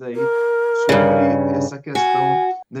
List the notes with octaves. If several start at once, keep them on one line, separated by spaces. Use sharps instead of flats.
A#4
G2 C#3
F#4 G#5